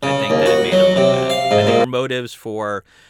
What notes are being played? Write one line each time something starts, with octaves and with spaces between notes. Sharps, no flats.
C#3
D#2
F#4
F#3
C3
F5
G#2
A#2